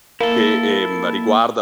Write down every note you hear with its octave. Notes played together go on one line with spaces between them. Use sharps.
A#3 E4 A4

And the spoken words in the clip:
che ehm, riguarda